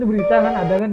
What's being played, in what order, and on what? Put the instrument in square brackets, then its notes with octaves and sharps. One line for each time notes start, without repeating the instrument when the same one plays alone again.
[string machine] G#4 A#4 [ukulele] D5
[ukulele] F#5